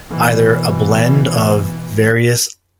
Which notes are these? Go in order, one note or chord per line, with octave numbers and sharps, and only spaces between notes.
B2 E3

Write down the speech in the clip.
either a blend of various